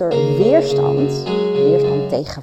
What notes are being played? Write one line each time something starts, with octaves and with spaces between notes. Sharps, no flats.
C#3 A#3 A#4
C#3
C#3
F#2
F#3 G#3 G#4
C#3
F#2